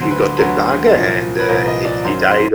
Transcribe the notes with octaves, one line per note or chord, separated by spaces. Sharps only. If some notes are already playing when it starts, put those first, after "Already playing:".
Already playing: D2 D3 F#3 C5
B4
D2 D3 F#3 B4
C2 A#2 F3
B4
C2 A#2 F3 A#4
D#5
D5
F#2 D#3 F#3 C5
C5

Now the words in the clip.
he got a bug and uh, he, he died